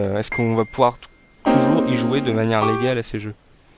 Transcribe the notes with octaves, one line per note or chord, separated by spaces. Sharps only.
C7
A#3 C4 C#4 D#4 G4
G4 G5 C#6 D6